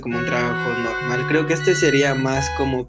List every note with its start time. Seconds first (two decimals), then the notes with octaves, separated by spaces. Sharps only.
0.12 E3 F#4 C#5
0.59 C5
1.01 D3
1.59 F#6 B6
2.34 D#2 B4 G#5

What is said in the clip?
como un trabajo normal. Creo que este sería más como